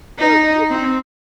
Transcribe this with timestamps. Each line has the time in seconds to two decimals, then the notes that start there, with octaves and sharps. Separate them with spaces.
0.19 D#4
0.70 C4